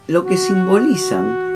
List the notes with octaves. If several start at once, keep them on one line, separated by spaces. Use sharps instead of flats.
F#4
F#4
F#4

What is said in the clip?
lo que simbolizan